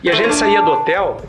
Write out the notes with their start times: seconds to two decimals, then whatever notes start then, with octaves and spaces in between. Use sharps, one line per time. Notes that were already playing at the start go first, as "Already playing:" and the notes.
0.07 C4
0.12 A3
0.18 F4
0.24 C#4
0.29 D4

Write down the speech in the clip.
E a gente saía do hotel.